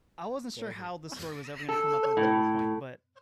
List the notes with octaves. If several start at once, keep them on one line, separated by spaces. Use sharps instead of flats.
A4
A2